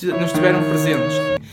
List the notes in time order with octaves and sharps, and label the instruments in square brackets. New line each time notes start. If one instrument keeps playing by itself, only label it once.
[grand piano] E4 [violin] C#5
[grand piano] D#3
D#3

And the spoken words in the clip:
não estiveram presentes. Sim.